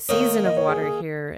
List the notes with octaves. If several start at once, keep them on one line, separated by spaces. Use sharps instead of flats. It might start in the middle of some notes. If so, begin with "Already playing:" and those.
D#3 A#3 D#4 C#5
C#5
D#5
C#5
G#4
G#4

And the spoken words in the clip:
season of water here